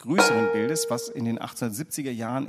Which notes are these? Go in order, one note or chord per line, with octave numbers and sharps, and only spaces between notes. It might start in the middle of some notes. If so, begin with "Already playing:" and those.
A#4 G#5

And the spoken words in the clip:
größeren Bildes, was in den 1870er Jahren